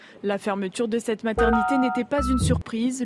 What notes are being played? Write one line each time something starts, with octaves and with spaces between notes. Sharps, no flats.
A#1 A#4 F#5 D#6 F#6 G6
F#5 A#5 D#6 F6
C2 E6
E2 G#2 D3 E3 F3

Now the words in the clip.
La fermeture de cette maternité n'était pas une surprise.